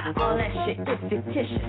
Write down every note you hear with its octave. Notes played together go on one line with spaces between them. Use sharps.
G#4 A#4 D#5 A#5 D#6
F4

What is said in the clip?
all that shit is fictitious.